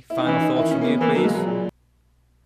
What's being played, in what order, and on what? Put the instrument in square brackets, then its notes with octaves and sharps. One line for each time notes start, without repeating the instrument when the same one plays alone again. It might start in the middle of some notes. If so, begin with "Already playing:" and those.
[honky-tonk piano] E4
D#4
[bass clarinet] E3 [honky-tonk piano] C#4
[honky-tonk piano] D#4
[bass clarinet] D#3 [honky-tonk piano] E4
[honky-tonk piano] C#4
A#3
B3
[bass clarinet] E3 [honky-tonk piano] A#3
[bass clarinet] B2 [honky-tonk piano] F#3
[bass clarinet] C#3 [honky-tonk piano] G#3
[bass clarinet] B2 [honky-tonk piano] F#3
[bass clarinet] A#2